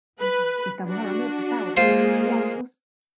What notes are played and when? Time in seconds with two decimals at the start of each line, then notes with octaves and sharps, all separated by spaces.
0.20 B4
0.88 D4 F#4
1.77 G#3 A#3 F4 G#4 C5